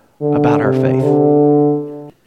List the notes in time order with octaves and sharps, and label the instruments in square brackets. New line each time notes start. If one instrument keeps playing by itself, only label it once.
[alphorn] D3
C3
D3